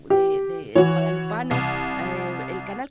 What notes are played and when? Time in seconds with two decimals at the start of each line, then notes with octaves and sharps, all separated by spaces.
0.10 G4
0.75 E3 F#4 C#5
1.51 C2